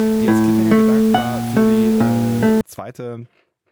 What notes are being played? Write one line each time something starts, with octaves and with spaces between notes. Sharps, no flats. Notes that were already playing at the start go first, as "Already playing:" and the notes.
Already playing: A3
A2
A3
A#2 F#5
A3
A#2
A3